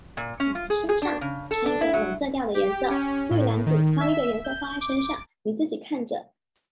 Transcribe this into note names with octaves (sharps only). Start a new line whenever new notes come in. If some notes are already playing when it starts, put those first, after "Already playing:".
A#2
C#4
F4
G#4
G#4
D4
C#3
A4
D4
E4
F#3
G4
C#4
A2
D#3
E5
G6
D6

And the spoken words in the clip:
你在你的身上穿一个冷色调的颜色。绿蓝紫，挑一个颜色放在身上，你自己看着